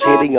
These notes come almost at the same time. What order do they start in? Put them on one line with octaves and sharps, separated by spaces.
C#5 E4 G#5